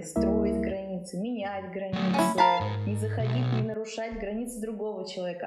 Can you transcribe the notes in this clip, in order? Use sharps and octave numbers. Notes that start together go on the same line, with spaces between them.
C#2 G3 A#3 E4 A#4 E5
F#3 A3
C#4 E4
A#4 F5 A5 B5
G#2
B1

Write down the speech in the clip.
Строить границы, менять границы, не заходить, не нарушать границы другого человека.